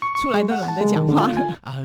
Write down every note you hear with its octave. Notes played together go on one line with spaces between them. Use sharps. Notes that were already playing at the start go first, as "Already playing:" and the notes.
C#6
C#6
G#3
F#5
A5
G#3
D#3
D3
F4
G#5